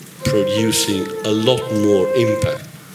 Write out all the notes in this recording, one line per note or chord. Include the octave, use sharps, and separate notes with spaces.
C5
A#4
A4
C5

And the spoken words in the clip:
producing a lot more impact